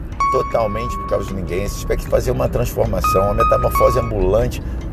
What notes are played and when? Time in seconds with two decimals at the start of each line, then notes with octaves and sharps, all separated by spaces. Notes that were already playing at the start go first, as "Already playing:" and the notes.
0.20 C#6
3.04 D#6
3.40 D#6
3.75 C#6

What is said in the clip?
totalmente por causa de ninguém. Se tiver que fazer uma transformação, uma metamorfose ambulante,